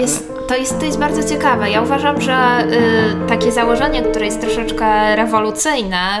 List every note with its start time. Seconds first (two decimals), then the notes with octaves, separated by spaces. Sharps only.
0.08 D#3
0.29 C4
0.49 C4
0.70 F2
0.92 A3
1.12 A3
1.33 C4
1.53 F2
1.75 D#3
1.96 D#3
2.16 F2
2.38 A3
2.58 D#3
2.79 F2
2.99 F2
3.21 C4
3.41 A4
3.62 D#4
3.83 D#3
4.04 A4
4.25 A3
4.46 A4
4.66 D#3
4.87 A4
5.09 D#4
5.29 D#4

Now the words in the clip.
jest, to, jest, to jest bardzo ciekawe. Ja uważam, że y, takie założenie, które jest troszeczkę rewolucyjne,